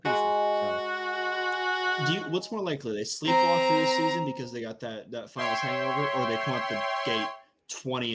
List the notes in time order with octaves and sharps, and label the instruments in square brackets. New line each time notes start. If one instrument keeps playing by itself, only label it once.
[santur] G#3 [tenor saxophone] F#4
[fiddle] C4 A#5
[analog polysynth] C#5 E5 G5 C6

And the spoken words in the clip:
pieces. So Do you? What's more likely? They sleepwalk through the season because they got that that finals hangover, or they come out the gate 20